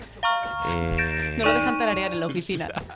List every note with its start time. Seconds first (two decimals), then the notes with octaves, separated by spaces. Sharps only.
0.23 F5 A#5 C#6 F6
0.98 G6 A6 A#6 D7 E7
1.23 D7
1.43 D#4 D5 C#6 D#7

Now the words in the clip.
Eh, No lo dejan tararear en la oficina.